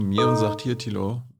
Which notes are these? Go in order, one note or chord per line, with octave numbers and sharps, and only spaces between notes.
D#4 A4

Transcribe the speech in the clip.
mir und sagt, hier Tilo,